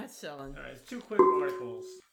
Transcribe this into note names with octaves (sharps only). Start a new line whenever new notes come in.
F#4